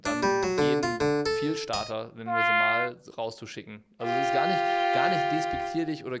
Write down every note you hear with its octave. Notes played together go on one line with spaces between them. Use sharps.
D4
G3
F#3
D3
F4
D3
A4
D#5
F4
F4 G4